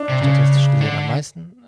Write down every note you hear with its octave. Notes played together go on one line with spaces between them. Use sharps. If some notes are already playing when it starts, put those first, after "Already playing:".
Already playing: D4
C3
C#3
D3